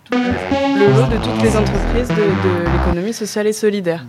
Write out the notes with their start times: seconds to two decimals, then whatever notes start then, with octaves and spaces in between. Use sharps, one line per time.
0.12 B3
0.31 F#2
0.51 C#4
0.87 C3
1.08 A1
1.21 A2
1.47 C2
1.73 E1
2.09 E3
2.29 G2
2.66 C2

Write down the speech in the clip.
le, lot de toutes les entreprises de, l'économie sociale et solidaire.